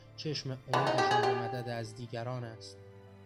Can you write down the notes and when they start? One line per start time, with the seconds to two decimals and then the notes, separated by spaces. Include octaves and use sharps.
0.73 E3
0.87 D#4
0.98 G4
1.11 G#4
1.23 G4